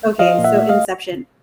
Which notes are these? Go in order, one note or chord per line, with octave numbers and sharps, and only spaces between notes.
F3 D#5 F5
A#2
E5 F#5
A3
D#5 F5